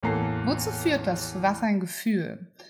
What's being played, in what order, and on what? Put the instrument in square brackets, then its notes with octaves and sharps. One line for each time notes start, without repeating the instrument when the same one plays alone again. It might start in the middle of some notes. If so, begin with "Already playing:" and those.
[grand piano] A1 E2 A#3 A4 A#5 C7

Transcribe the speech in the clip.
Wozu führt das? Für was ein Gefühl?